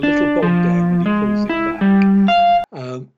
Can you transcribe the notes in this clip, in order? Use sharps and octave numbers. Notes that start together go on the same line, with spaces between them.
D4
F3
G#3
E4
G3
F5